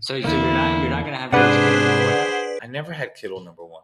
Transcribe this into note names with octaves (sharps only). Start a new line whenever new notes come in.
E2 D3 A#3 E4
G#2 C3 D4 G#4 B4 C5 D5 F#5